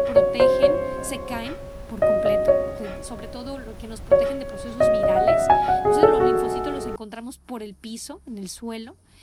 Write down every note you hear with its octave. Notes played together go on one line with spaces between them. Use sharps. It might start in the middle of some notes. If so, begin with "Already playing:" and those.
Already playing: C#5
C#5
C5
C#5
D#5
D#5
C#5
C#5
D#5
D#5
F#5
E5
G#5
F#5
G#4
A4
F#4